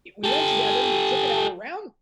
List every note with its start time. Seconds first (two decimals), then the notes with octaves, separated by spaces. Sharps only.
0.24 G4 A4